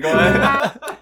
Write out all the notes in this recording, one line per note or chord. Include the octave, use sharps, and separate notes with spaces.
C#2 B2 G3 D4
C#4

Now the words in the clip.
Go ahead.